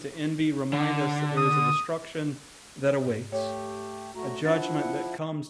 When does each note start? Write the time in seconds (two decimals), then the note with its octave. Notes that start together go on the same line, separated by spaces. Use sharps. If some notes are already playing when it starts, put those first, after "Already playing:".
0.73 D3
1.37 D#6
3.05 G#2
3.32 A3 G4 C#5
4.15 A3 F#4 A#5
4.45 F3 D4 E4 F#5 A6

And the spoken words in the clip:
to envy, remind us that there is a destruction that awaits, a judgment that comes